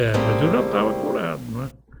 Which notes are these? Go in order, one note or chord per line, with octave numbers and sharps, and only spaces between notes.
A2 C#3 G3 A#3 C4 G4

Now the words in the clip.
É, mas eu já estava curado, né?